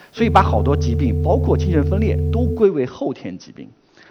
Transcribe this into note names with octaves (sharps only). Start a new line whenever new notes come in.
E2 D3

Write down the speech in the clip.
所以把好多疾病，包括精神分裂，都归为后天疾病。